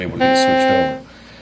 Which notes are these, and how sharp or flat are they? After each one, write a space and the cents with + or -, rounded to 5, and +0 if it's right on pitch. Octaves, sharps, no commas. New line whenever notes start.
C4 +5